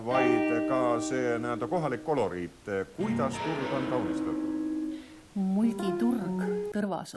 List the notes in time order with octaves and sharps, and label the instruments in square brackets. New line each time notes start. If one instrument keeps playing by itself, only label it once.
[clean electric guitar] D#4 G4
[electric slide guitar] G2 C3 A#3
G#4 A4 D5 E5 A5 A#5
C4 D#4 E4 A#4 B4 C#5
[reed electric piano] G3
F4
F#3
G#4